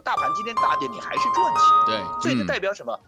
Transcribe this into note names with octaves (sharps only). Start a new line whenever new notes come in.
D6
C6
C6
A#5
D#6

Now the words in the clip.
大盘今天大跌，你还是赚钱。对，所以这代表什么？